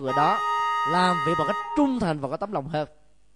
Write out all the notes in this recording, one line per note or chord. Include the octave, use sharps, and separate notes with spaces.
G#4 A#5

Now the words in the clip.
người đó, làm việc một cách trung thành và có tấm lòng hơn.